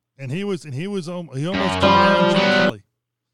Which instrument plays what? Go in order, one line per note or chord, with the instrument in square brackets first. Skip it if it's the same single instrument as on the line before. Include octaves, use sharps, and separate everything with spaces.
[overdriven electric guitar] F#2
[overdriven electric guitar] F3 [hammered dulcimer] G3
[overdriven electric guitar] F#3 B3